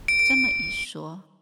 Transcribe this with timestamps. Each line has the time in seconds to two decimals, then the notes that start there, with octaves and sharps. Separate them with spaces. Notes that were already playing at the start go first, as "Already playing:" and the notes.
0.08 D7
0.19 D7
0.31 D7